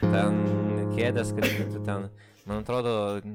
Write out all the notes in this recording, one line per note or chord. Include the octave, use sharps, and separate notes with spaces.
G#2 F3